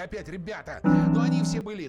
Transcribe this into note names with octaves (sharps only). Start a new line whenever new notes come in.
E3 F#3 G3 C4 D4